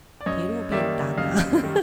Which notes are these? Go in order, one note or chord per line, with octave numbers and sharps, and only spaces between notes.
D5
F#2 C#5 D#5
D#3 G3 A#3 D5 E5
F#2 D#5 F5
D#3 G3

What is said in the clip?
铁路便当啊，